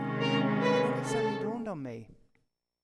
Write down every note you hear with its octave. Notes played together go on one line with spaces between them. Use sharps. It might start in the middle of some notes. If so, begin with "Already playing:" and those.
Already playing: C3 D#3 G#3 C#4
A#4
B4
A4